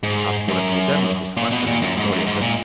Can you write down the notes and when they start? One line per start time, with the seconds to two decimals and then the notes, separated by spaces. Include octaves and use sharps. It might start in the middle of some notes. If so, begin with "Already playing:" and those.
0.03 G#2
0.48 F#2
1.37 A#2
1.52 B2
1.67 A#2
1.82 F#2
1.97 G#2
2.12 F#2
2.27 G#2
2.41 A#2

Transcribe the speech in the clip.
А според модерното схващане на историята,